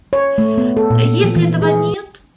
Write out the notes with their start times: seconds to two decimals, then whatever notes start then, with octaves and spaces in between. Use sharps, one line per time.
0.13 C#5
0.38 A3
0.58 B3
0.77 A4
0.90 A#2
1.24 F3
1.36 E3
1.62 G#4